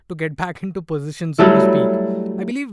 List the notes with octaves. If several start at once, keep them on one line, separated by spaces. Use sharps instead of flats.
F#3 G3 A3 E4